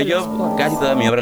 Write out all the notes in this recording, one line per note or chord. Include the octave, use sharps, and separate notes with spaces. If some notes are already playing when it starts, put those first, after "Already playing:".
A2
D4 A#4
C#3 A#3 D#4 G4
B3 A5
A2 E3 D5
A2 A3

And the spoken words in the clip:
¿Dónde lo yo casi toda mi obra